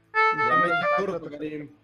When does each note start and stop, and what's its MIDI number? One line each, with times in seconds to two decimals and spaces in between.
0.15 0.30 69
0.37 0.48 69
0.49 0.63 75
0.69 0.80 77
0.83 0.97 74